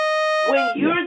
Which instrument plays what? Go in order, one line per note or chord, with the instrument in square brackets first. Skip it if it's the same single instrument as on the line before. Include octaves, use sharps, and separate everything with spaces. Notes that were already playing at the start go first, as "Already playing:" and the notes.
Already playing: [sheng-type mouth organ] D#5
F5